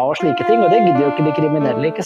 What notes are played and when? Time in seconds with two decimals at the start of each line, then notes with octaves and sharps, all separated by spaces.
0.20 F4
0.40 F4
0.95 D4
1.60 A3